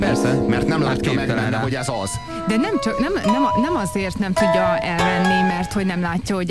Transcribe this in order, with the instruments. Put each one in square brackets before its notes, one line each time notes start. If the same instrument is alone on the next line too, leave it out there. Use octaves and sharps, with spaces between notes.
[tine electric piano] G#3 B3 C#4 E4 F4 A#4
[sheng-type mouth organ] F5
B5
E4
C#5
[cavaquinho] D#5 B5
E4 A5
A4 C#5 G5 D#6
G#5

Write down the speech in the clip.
Persze. Mert nem Hát látja meg képtelen benne, rá. hogy ez az. De nem csak, nem, nem, nem azért nem tudja elvenni, mert hogy nem látja, hogy